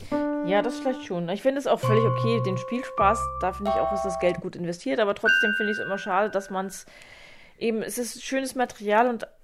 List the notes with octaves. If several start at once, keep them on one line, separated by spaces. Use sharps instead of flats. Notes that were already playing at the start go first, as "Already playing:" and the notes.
D4
B2 C5 C6 C#6
C2 D6
E5 G5 C#6
F#6 G6 F7